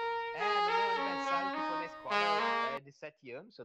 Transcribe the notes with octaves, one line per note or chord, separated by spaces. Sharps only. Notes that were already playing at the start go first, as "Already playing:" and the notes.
Already playing: A#4
G#4
A#4
C#4
C#4
D#4
G#3
A#3